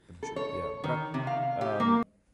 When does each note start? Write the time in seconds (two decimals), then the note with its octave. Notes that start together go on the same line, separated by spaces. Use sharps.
0.23 A4
0.36 C#5
0.84 D#3
1.14 C3
1.27 F5
1.61 G4
1.80 A#3